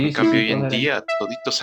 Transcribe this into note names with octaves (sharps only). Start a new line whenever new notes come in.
E4
E5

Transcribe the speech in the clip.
En sí, cambio, sí, hoy en era- día, toditos